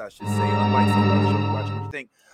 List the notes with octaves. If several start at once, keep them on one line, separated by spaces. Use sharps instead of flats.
G#2 D3 G3 A#5 E6